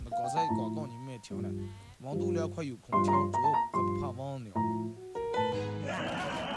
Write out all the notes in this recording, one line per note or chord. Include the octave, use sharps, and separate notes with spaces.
F5
G5
A5
A2 F3 A#5
G2 F3
G2 F3
G2 F3 C6
A#5
C6
A#5
A5
A#5
G2 F3 C6
A2 F3 A#5
A2 A5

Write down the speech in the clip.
那刚才广告你们也听了，温度凉快有空调，主要还不怕蚊子鸟吗？